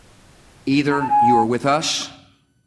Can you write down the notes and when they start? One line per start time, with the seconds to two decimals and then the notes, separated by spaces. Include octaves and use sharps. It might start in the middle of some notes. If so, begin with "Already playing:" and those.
0.90 A#5
1.00 A5
1.09 G#5